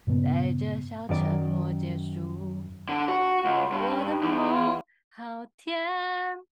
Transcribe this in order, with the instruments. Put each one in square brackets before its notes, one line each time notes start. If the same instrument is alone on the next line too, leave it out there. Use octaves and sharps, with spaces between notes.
[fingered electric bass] G2 A#2 C#3 B3
[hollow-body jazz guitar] F#2 D#3 D5
[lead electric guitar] D3
F#4
C#2
G2
E2